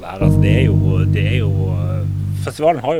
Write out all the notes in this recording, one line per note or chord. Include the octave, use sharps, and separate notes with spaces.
G1 D#3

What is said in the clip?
det her. Altså, det, er jo, det er jo Festivalen har